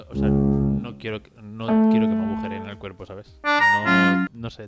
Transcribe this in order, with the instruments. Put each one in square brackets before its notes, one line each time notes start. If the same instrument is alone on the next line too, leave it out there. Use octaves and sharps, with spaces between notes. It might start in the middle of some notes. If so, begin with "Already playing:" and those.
[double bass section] C#2
[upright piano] A3
[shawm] D4
A#5
[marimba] F#3 C#4 [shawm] F4